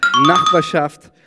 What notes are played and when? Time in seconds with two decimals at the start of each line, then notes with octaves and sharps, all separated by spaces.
0.03 F6
0.14 C#6
0.25 D#6
0.36 D#6
0.46 D#6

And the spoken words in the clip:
Nachbarschaft